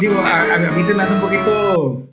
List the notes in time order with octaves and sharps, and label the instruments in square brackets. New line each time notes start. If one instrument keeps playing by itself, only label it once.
[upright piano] E3 G#3 B3 [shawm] C#5
[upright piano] G#3 D#4 A4 D#5
[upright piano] A2 G#3 C#4 [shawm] D#5
[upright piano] G#2 D#3 A3 [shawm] E5
[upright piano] F#2 C#3 G#3 C#4 F#4